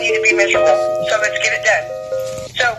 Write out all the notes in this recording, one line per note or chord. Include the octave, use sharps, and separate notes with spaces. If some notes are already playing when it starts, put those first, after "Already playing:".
Already playing: F4 D#5
A4
F4
C5 D#5
F#5
C5
C5
F#5
F#5
C5
C5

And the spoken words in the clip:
need to be miserable. So let's get it done. So